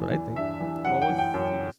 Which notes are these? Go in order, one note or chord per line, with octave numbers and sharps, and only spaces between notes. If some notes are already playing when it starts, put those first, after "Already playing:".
Already playing: E2 E3
E3
G2 E5
E3
F#2 F#5
G5
E3
G5
F#2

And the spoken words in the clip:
what I think. What was he was